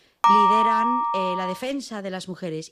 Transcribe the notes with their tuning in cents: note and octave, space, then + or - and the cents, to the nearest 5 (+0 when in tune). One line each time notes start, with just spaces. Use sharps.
A#5 +0 D6 +0